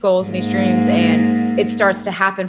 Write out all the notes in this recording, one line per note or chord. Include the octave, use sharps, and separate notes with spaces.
G#2 A#3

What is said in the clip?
goals and these dreams, and it starts to happen